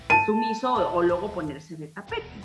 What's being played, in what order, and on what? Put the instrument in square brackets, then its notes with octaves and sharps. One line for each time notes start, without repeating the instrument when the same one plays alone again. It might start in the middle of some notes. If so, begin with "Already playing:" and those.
[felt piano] A5 D#7